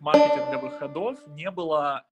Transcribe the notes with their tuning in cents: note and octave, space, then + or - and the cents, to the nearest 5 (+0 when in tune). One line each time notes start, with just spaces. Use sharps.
D4 +0 D5 +35